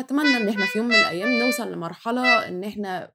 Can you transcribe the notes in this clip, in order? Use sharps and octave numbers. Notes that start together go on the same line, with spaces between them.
B4
B4
E5
D5
E5